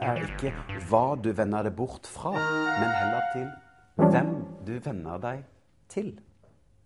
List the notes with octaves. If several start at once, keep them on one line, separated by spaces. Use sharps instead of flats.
A#2
E3
G1
D#1
G2
D#3 A#5 F6
F5 F#5
E3 F3 G3 C#4 D4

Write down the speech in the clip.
er ikke hva du vender deg bort fra, men heller til hvem du vender deg til.